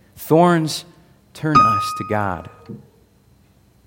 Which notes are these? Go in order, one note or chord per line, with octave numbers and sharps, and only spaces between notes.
D#6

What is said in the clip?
Thorns turn us to God.